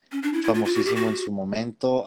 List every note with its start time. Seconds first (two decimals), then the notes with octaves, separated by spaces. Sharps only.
0.12 C#4
0.23 D4
0.33 E4
0.44 E4
0.54 F4
0.65 F4
0.75 F#4
0.86 G4
0.96 F#4